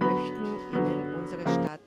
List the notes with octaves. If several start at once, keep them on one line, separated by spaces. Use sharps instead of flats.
D3 F#3 B3 B5
D3 F#3 B3
C#3 F3 A#3